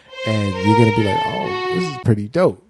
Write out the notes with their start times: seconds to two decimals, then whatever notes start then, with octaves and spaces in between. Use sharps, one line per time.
0.11 C5
0.55 A#4
0.98 A4
1.43 F#4